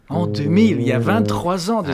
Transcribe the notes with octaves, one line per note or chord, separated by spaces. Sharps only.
G#2
G#2
A#2
G#2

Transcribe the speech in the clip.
En 2000, il y a 23 ans de Ouais.